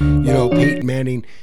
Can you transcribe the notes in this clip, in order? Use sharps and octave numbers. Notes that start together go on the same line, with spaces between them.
D2 D3 D4
A#4 D5 F5
F#4
E3 D4 F#4 C#5
A#6